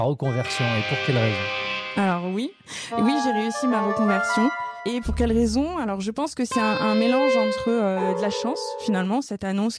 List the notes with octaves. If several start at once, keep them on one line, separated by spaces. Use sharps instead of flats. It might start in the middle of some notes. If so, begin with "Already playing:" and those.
G4
C5 D#5
A#3
G#5
D5
A3
D5
F5
B5
D2
C5
G#4 A#4 B4 C#5 A5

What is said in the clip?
reconversion et pour quelle raison? Alors oui, oui, j'ai réussi ma reconversion. Et pour quelle raison? Alors je pense que c'est un, mélange entre euh, de la chance finalement, cette annonce